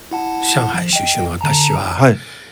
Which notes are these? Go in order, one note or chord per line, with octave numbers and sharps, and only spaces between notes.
E4 F#5 A5
F3
D#5 G5
D3 A5 A#5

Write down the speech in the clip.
上海出身の私は、はい